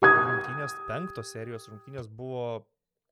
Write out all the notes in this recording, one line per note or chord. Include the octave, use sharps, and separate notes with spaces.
G4 D#6 G#6